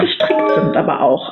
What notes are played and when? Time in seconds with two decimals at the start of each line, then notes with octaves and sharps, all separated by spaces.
0.20 D#5
0.30 D#4
0.39 G#4
0.49 C#5